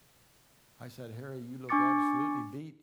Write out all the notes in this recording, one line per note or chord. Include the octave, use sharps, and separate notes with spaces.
D4 G#5 C#6 D6 A6 C#7